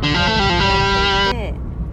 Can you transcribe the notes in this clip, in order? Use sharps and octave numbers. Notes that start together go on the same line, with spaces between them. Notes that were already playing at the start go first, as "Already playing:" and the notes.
D3
F3
A3
G3
F3
G3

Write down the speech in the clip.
うんになっていて